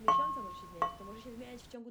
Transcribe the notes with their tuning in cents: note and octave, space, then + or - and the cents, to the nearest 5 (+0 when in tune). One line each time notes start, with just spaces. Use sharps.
C#6 -45
C#6 -35